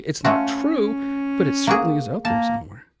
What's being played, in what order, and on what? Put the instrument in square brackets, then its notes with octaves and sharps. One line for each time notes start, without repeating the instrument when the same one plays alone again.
[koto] A3 F4 F#4 [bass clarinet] C#4
[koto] A#3 F#4 G#4
[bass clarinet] A#3 [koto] A5